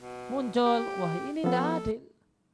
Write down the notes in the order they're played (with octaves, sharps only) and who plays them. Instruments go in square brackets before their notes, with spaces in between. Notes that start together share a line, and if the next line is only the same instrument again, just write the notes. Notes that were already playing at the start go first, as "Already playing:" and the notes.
[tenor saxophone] B2
G4
[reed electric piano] F3 B3 [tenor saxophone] A4